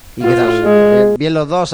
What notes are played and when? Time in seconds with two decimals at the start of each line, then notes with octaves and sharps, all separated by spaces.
0.22 F4
0.64 G#3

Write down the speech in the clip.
¿Y Los qué dos. tal? Eh, ¿Bien los dos?